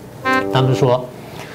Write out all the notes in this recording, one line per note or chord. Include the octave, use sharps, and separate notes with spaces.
G2 C4